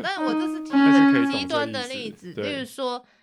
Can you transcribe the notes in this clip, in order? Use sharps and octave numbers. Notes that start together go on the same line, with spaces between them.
D#4
C#4